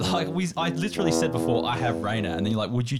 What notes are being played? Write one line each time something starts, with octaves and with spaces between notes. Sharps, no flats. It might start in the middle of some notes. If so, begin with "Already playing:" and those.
Already playing: F#2
F2
E2
E2
E2
E2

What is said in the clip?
Like we, I literally said before, I have Rayner, and then you're like, "Would you